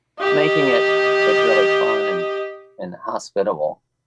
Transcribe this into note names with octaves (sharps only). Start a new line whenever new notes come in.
G4 D#5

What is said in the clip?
making it it really fun and and hospitable